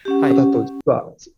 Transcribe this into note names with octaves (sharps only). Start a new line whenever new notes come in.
C#4 G4 F#5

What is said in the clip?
はい。方と、実は